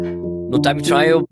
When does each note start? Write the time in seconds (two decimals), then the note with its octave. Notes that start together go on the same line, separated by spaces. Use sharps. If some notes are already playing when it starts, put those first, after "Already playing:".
Already playing: F2
0.23 F2
0.54 D3
0.86 F3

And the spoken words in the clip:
no time trial.